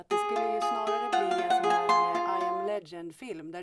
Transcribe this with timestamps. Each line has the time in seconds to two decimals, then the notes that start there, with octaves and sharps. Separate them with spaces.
0.11 G#4
0.36 F4
0.62 G#4
0.87 G#4
1.12 F4 F#5
1.31 F5
1.38 F4
1.50 F#5
1.64 G#4
1.70 G#5
1.89 F4 C6
2.15 F4
2.41 F4